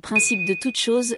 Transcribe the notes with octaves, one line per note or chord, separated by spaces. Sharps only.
D#7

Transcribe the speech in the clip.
principes de toute chose